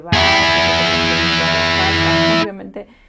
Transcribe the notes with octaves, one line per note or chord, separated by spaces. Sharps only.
E4 G#4